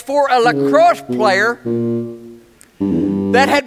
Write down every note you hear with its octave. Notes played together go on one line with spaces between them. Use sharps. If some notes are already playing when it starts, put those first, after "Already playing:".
D#3
C#3
B2
A#2
G2
E2
G2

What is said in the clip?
for a lacrosse player that had